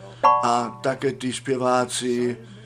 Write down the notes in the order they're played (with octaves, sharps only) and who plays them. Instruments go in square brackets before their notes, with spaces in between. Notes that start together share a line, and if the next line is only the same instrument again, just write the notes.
[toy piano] D5 F#5 A5 B5 C#6